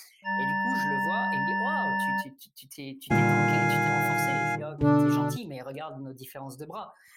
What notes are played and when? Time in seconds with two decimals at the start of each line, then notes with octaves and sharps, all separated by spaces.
0.24 G3 A#5 A6
3.10 A#2 D3 D#3 G3 F4 F5 G#5
4.81 B2 D3 D4 A4